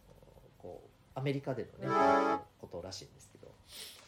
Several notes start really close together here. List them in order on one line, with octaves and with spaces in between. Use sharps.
G3 E4 A4 G#4 C#4